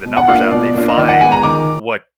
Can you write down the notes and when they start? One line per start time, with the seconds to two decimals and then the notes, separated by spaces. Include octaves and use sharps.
0.05 B2
0.17 F#5
0.28 A#3 D4 F4 F5
0.51 B2 D5
0.74 A#3 D4 F4
0.88 D#5
0.97 D#3 D5
1.09 F#5
1.20 G#3 B3 G#5
1.32 A#5
1.43 D#3 D6